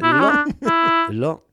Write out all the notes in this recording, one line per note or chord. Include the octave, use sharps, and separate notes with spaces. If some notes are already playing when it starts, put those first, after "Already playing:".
E4
D4
C#4
D4
E4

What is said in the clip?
לא, לא.